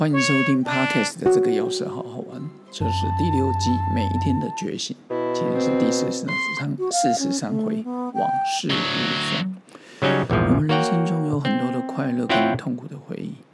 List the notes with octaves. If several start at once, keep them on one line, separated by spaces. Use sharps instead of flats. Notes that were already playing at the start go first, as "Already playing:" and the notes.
C#5
D4
F#4
F#2 A5
B2 E4
C4
C6
F#4
F5
C#4
A3
B3
G5
D2 F#3
C#3 F#3 G3 C#4 D#4
A#1 E2 G#2 F3
A#3 F#4 C#5 F#5 G5
C4
C4 E4 F4 C#5 F#5 G5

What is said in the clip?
欢迎收听 Podcast 的这个钥匙好好玩，这是第六季每一天的觉醒。今天是第四十三四十三回，往事如风。我们人生中有很多的快乐跟痛苦的回忆，